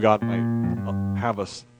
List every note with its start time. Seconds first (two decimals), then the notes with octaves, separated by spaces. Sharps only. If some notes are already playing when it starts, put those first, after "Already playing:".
0.22 A#2
0.64 F2
0.77 G2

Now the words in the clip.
God might uh, have us